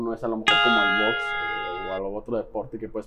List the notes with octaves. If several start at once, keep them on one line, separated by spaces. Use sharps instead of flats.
G#4 F5